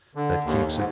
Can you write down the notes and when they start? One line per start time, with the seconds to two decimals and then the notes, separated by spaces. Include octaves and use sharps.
0.15 D3
0.44 D#2
0.75 G#2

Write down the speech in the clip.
that keeps it